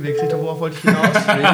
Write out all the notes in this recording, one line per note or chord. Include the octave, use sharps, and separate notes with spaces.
A4
F#5
B4